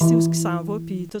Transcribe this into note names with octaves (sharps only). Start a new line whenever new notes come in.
E3